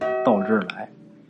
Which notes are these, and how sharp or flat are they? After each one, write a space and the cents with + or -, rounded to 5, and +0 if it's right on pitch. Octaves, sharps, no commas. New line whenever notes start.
F#4 +35 D#5 +40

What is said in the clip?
到这儿来，